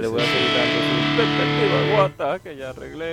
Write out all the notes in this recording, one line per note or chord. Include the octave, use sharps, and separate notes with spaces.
D3 E4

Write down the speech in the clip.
le voy a seguir dando sus respectivas guatas que ya arreglé